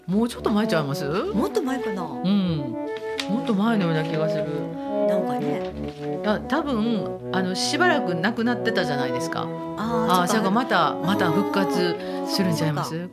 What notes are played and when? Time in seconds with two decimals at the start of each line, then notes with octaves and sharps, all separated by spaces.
0.09 D2
0.25 D2
0.39 A3
0.55 A3
0.71 F#3
0.85 F#3
1.02 D2
1.17 D2
1.32 D4
1.47 B3
1.62 B3
1.77 A4
1.93 B3
2.08 B3
2.24 E3
2.39 E3
2.54 D4
2.70 D4
2.85 A4
3.00 A4
3.16 C#4
3.32 E3
3.47 E3
3.62 E3
3.77 C#4
3.93 E3
4.09 G#3
4.24 E3
4.39 E3
4.55 C#4
4.70 C#4
4.85 G#3
5.01 F#3
5.16 B3
5.31 D3
5.47 F#3
5.62 D2
5.77 D3
5.93 D3
6.07 F#3
6.23 D2
6.38 B3
6.54 D2
6.69 D3
6.85 F#3
7.00 B2
7.15 B2
7.30 B3
7.46 B3
7.61 B2
7.77 B3
7.92 F#3
8.08 B2
8.23 B2
8.38 B2
8.53 F#3
8.69 B3
8.84 B4
8.99 E4
9.15 E3
9.30 E3
9.46 E4
9.61 E3
9.77 E3
9.92 B4
10.08 B3
10.23 E3
10.37 E4
10.53 E4
10.68 F#3
10.84 C#4
10.99 E4
11.14 G#4
11.30 C#4
11.45 C#4
11.60 G#4
11.76 F#3
11.91 F#3
12.07 C#4
12.22 E4
12.38 A3
12.53 D4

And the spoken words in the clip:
もうちょっと前ちゃいます？もっと前かな。うん。もっと前のような気がする。なんかね。いや多分あのしばらくなくなってたじゃないですかああ、それがまたまた復活するんちゃいます？